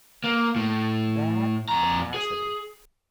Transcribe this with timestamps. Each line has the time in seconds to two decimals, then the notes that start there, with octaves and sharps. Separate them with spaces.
0.24 A#3
0.56 A2
1.69 F2 A#5
2.14 G#4